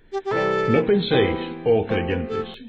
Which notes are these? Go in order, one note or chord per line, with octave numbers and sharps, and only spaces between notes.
G4
G4
C3 E3 G3 A4
E3 B3 E4 G4 C5
F3 A3 C4 G4 C5
B4
A4